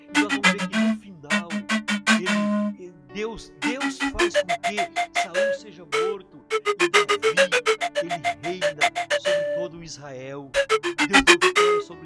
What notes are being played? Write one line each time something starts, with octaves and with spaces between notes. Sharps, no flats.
D4
C#4
F#3
F#3
A3
G#3
G#3
A3
G#3
A3
G#3
D4
C#4
C#4
F4
D5
F5
F5
F5
F5
F5
C#5
A4
A4
G#4
F4
G#4
G#4
A4
C#5
B4
A4
F5
D5
F5
F5
F5
D5
F5
F5
D5
D5
C#5
A4
F4
D4
C#4
F4
F#4
G#4